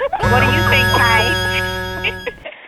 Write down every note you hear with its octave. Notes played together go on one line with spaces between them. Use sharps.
B1 G#2 F#3 G#6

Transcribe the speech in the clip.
what do you think, Kai?